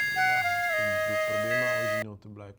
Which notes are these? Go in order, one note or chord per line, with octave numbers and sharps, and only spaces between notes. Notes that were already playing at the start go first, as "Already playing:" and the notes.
Already playing: G#6 C7 F7
F#5
F5
E5
D#5
G#6 B6 E7